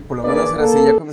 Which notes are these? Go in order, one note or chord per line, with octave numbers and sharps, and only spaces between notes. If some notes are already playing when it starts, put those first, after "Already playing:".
A#3 D4 G#4 B4 D5
A#3 A4